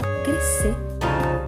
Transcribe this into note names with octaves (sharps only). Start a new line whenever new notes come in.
G#4 C#5
F2 C#3 D#4 F4 A5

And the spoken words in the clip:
Crescer.